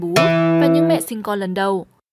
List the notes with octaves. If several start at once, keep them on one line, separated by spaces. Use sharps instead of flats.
E3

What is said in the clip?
bú và những mẹ sinh con lần đầu.